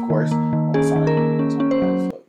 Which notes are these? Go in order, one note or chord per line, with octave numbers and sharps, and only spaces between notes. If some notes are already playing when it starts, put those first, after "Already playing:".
Already playing: A#3
D#3
A#3
D#3
C#4 G#4
D#3
A#4
A#3
C#4
C#4
C5
F#3